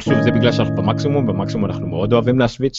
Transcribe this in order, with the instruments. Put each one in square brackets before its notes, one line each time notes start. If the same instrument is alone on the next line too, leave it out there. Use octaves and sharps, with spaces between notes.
[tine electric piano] A2 D#3 C#4 E4 D#5 G#6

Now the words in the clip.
שוב, זה בגלל שאנחנו במקסימום, במקסימום אנחנו מאוד אוהבים להשוויץ